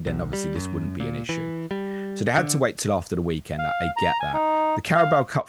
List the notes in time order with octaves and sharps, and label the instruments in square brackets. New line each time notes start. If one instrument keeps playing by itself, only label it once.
[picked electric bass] B1
G3
F#2
A#2
E3
G3
D3
[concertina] F5
A#5
G#5
D#4
F5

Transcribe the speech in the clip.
then obviously this wouldn't be an issue. So they had to wait till after the weekend. I get that. The Carabao Cup